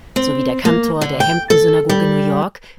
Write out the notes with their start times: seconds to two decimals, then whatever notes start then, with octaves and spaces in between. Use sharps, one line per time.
0.16 C4
0.65 A#3
1.01 D3
1.20 G5
1.50 A4
1.89 G3